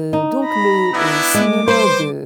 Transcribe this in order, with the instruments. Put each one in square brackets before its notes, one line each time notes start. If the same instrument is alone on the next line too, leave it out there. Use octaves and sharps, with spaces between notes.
[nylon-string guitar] D#4
[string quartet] A#5 B5 A#6
[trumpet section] B3 D4 E4
[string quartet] G3 D6 [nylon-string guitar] G#3
[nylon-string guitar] B4 [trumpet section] C5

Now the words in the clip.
donc le sinologue